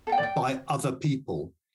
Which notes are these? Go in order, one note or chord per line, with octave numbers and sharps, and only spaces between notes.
A4
G5
D5
G5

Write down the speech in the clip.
by other people